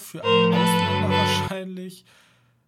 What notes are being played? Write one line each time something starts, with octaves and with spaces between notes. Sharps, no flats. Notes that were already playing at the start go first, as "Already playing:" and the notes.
A2 F3 A#4 C5
A4 B4
G2 D3 F#3
A4 B4